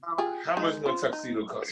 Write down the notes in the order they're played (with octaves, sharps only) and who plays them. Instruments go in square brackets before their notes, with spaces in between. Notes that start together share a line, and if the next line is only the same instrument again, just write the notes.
[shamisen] F4 G4 G#4
G#3 D#4
F4 C5
D#4